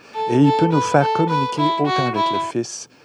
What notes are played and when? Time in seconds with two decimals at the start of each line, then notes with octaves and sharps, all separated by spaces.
0.14 A4
0.43 A4
0.72 B4
1.00 A4
1.29 B4
1.58 E4
1.87 F#4
2.16 E4